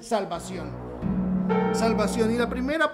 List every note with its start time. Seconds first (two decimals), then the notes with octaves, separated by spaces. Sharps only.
0.34 B1
1.02 D3 F#3 G#3 A3
1.49 A4 A#4 G5